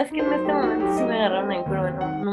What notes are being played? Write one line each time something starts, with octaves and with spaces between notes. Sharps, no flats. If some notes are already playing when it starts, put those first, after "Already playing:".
D#4
C5
F#3
A3 G4
D#4 F#4
F#3 G4
A3 D#5
A3
C4
C4
D#2
C4
D#3 F#5